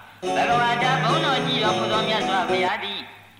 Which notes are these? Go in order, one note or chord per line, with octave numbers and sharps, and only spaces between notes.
F#3 A3 C#4 F#4 A4
D3 G3 A#3
D#3 F#3 A3
F3 A#3 C#4 E4 G#4
E2 C#3 E3
A#2 F#3 A#3 D4
C3 E3 G3 A#3
G#3 B3 E4
B2 F#3